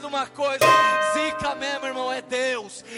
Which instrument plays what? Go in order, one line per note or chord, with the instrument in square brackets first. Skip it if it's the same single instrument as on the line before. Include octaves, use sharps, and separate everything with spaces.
[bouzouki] D#4 C5 D#5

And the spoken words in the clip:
de uma coisa: Zica mesmo, irmão, é Deus.